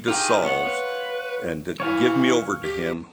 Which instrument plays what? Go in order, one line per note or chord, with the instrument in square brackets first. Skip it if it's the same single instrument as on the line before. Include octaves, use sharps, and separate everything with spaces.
[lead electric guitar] D#4 G5 [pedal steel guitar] F4 G4 G#4
[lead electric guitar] B3 [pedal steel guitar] F4 C#5 F#5
[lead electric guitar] B4
[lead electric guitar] D#3 E4 [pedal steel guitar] C#5 F5 G#5
[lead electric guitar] G4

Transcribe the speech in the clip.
to Saul and give me over to him